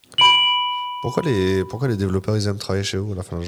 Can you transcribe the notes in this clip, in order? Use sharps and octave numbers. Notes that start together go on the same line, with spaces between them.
B5 D7 F#7